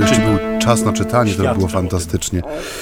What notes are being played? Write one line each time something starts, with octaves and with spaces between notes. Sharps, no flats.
A3 E5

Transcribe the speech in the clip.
jeszcze czyta. był czas na czytanie, to było fantastycznie.